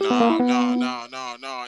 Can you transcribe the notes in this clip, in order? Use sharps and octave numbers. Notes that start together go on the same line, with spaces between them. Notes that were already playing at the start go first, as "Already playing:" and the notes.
G4
B3
A#3
E4
B3